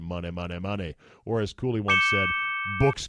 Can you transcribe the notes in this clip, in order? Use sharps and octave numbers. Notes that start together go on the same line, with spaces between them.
D6 G6 C#7 E7 G7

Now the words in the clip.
money, money, money. Or as Cooley once said, books